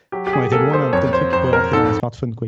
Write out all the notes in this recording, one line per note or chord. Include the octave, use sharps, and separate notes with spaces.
F#3 G4
G4
G#4
A#3 A4
C5
F2 C#5
C5
F2 C5
A#4
G#2 A4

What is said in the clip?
on était loin d'un truc qui pourrait rentrer dans un smartphone, quoi.